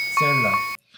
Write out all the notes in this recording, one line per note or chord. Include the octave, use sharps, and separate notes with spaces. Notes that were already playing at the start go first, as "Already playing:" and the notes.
Already playing: C#7
C#6
C#6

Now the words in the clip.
셀라.